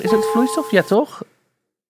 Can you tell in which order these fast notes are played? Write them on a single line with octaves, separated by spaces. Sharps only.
A4 G#5 C6